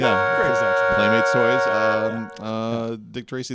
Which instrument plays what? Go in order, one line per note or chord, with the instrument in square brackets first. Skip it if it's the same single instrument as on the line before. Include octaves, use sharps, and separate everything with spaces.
[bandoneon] A#4 C#5 F#5